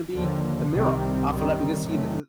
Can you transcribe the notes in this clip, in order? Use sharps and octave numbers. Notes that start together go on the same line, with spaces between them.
D#2 D3 F3
C2 C3 D#3 G3 C4
F#2 D#3 G3 C4
E2 C3 D#3 F#3 A3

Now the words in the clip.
to be a mirror. I feel like we're going to see the,